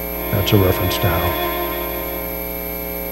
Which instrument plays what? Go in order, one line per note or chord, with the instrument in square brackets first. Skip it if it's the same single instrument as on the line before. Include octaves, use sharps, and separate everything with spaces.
[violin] D#4 F4